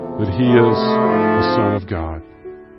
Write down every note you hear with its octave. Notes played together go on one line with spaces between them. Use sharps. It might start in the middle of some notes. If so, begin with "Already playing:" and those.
Already playing: E2 C3 F3
C2 B2 A3
A3
G#2 F3
C4